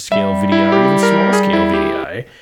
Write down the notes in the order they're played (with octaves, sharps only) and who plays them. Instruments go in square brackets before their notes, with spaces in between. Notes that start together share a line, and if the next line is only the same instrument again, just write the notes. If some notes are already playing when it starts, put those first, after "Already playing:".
[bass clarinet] G3 [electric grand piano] E5
[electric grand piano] E4
G4
A#4
G#4
E4
G4